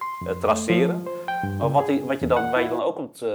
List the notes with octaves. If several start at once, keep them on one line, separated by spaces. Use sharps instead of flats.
C6
F2
A3
F3
C5
G5
G2
C#3
G#4
E2
F#5
E4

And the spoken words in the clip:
eh, traceren. Maar wat, die, wat je dan, waar je dan ook op,